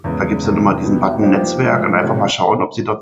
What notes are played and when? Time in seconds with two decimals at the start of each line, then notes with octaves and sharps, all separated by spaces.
0.04 E2 C#3 E3 G#3 B3
0.44 E2 C3 E3
0.84 B2 G3 B3 D#4
1.23 F3 A#3 D#4 G4 C5
1.63 G#2 F3 A3
2.02 C3 E3 G#3 C#4 F#4